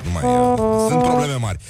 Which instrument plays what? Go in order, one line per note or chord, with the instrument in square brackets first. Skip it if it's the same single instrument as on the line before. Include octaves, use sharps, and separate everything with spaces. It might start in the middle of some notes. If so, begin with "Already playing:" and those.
[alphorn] B3
A3
B3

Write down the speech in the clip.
Nu mai, uh, sunt probleme mari.